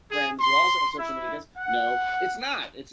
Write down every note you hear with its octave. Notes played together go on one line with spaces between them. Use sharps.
G#4
C6
E4
F#5